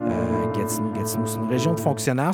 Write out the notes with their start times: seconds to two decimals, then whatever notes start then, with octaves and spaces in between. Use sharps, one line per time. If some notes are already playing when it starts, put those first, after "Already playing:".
Already playing: A#2 D4 F4
0.08 A2
0.30 A2
0.51 A2
0.72 A2
0.93 A2
1.14 A2
1.35 A2
1.56 A2
1.77 A2